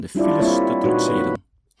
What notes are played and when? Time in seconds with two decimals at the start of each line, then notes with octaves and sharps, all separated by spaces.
0.15 G3 D4 E4 F4 D5
0.40 G3 A#3 C4 E4 F4 C#5
0.84 A#2 D#4 F#4 B4 C#5
1.08 B4